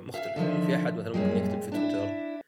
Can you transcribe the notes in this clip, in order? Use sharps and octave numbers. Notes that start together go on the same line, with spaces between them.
E5 F5
D3 D#3 F3 E5
F#2 A#2 G3 G#3
D4 E4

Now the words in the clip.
مختلف يعني في أحد مثلا ممكن يكتب في تويتر